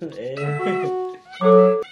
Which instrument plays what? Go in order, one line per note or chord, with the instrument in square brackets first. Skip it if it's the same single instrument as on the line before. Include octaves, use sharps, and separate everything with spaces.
[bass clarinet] D3
F#4
[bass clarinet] F#3 [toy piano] A4 C5 D6